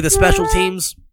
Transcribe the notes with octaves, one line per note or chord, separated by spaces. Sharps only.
G4
A4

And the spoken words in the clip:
the special teams